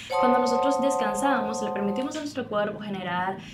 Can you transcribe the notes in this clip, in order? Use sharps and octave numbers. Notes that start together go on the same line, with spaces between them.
C5 C#5 F#5 A5 C6 D#6